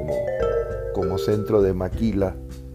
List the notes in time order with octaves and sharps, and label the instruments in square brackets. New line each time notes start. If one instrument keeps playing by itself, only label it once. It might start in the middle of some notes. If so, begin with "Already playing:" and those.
Already playing: [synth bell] D#5
D5
C5
A#4
A#4
G4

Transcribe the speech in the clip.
como centro de maquila